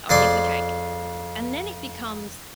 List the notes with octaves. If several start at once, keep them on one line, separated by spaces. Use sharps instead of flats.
F2 G#4 D5 C6